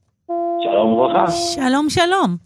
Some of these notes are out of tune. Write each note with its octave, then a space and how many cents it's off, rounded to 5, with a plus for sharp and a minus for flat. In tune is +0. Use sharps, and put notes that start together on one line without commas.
F4 -30